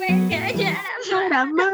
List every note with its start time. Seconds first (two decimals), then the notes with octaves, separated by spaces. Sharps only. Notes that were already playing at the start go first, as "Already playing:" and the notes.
Already playing: F#4
0.08 F#3 B3
0.31 A2
0.54 E3 G3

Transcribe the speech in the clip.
me engañará.